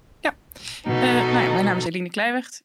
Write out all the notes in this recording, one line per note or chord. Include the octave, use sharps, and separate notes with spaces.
B2 D#4 A4